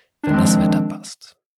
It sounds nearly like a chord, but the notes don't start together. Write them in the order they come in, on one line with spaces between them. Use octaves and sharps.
D4 D#3 G#3 C4 F3